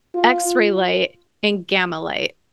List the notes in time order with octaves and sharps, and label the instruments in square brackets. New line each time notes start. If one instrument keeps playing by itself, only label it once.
[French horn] F4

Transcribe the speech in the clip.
X ray light, and gamma light.